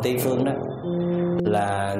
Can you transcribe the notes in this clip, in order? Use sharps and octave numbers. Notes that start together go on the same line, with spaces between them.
E1
F3